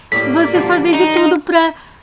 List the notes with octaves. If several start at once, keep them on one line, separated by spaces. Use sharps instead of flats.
A2 A#3 G4 D5 G5 B6
D3 F3 G3
D#4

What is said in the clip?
você fazer de tudo para